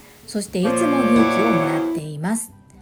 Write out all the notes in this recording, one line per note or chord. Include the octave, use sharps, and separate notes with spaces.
A#2 F3 C#5 D5 D6
E2 F3 F#3 E4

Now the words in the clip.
そしていつも勇気をもらっています。